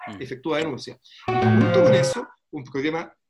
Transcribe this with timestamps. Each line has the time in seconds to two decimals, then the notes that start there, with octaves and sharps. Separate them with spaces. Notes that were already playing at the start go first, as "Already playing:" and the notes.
1.28 F#4
1.42 A2
1.61 F3
1.86 C#3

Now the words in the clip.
mm. efectúa denuncias. Y junto con eso, un problema